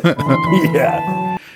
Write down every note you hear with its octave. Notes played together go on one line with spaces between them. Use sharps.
D3 B5
E3 C6
E3 B5
E3
G5
E3 A5
F#3